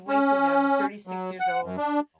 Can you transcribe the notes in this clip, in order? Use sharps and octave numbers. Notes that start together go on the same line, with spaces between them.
C#4
F#3
F#5
F#2
D4